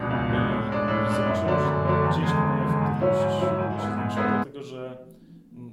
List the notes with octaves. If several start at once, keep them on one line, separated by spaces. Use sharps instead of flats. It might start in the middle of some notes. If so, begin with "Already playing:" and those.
Already playing: C#2 B2 G#3 D4
C#2
B2 G#3 D4
A2
G#3 D4
A2
G#3 D4
F#2
D3 F#3 A3 D4
F#2
D3 F#3 A3 D4
E2
D3 G#3
E2
D3 G#3
G#2
F#3 C#4 E4
G#2
F#3 C#4 E4
G#2
G#3 B3 E4
G#2
G#3 B3 E4